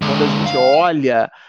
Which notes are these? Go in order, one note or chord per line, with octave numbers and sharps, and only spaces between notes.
D3 G#3
F5